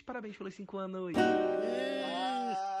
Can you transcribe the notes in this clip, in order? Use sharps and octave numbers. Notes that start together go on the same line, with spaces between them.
G3 C4 D#4 F#4